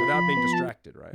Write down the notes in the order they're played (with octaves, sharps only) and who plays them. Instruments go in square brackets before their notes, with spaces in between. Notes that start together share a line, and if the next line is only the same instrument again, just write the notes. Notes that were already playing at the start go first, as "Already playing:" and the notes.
Already playing: [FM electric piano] F4 [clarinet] B5
[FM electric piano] F3
B3
[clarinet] A5